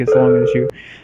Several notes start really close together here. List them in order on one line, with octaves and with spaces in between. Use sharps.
A4 C5 A#4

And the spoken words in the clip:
As long as you,